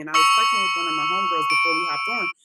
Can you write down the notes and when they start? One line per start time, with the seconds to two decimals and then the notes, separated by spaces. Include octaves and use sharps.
0.14 C#6 E6 C#7 F7
1.50 D7